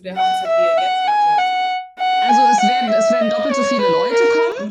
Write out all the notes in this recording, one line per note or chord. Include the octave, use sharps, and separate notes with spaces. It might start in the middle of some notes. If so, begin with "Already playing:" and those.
F#5
E5
F#5
G#5
F#5
F#5
G#5
F#5
E5
D#5
C#5
B4
A#4